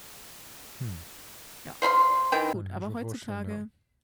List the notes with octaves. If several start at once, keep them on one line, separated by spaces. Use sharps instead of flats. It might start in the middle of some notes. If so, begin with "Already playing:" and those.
C5 F5 B5 C6
D#3 E3 G5